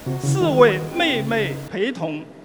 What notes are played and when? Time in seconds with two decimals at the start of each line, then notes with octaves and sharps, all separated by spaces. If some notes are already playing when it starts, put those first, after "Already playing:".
0.06 C3 F#4
0.23 C#3 E3
0.41 D#3 G#3
0.58 F#4
0.75 G#3
0.92 C4
1.09 C#3
1.27 C#3
1.44 D#4